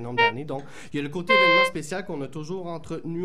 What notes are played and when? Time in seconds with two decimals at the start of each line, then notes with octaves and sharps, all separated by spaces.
0.18 A#4
1.29 C5